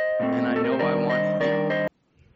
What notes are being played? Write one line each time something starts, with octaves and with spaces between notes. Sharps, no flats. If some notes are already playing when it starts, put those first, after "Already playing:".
Already playing: C5 D#5
A#2 A3 C4
A4
A#4
C5
D#3 G3 D4 A#4 D5
C5 D#5
D#3 G3 D4 A#4 D5
C5 D#5